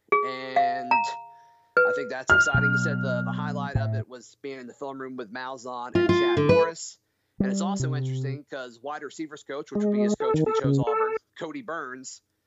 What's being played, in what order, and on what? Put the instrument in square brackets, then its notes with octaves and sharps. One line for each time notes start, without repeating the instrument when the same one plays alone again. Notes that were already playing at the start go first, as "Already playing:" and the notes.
[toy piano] G#4
F5
A#5
B4
[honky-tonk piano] F6
[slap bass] B2 F#3
A2
[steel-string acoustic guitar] F4
F4
D3
B4
[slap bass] G3
C3
[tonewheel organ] G#3
A4
D#3
A4
C#3
A4